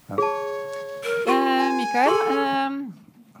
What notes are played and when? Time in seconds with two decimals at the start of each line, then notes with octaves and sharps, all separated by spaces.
0.18 G#4 C#5 A5
1.04 A#4
1.27 F4 G4 A#4
1.57 G#5
2.06 G#4 A4 C6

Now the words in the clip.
Ja. Eh, Mikael, eh,